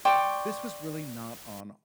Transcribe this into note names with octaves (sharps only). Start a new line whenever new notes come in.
D5 G5 C6 C#6